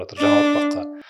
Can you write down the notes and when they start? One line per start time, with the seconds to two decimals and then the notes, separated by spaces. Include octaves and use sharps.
0.19 D4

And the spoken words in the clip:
жатыр жаңа ұрпаққа.